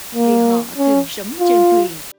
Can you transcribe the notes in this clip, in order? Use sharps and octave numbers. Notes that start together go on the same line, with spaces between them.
A#3
C#4
F4